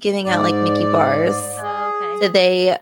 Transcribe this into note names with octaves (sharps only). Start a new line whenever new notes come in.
G#2 D5
G#4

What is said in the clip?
giving out like Mickey bars. Oh, okay. So they